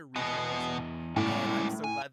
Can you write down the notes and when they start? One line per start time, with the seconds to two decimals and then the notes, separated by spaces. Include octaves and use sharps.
0.16 E2 B2 B3 D#5 G#5
1.16 A2 G3 G#3 C#4 D5
1.84 G#5